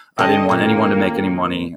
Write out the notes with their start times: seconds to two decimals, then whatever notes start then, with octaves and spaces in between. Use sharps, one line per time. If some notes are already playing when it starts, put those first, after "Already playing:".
0.19 D3 C#4 A4 D#5 G5 A5
0.49 D#2 A#2 A#3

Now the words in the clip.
I didn't want anyone to make any money.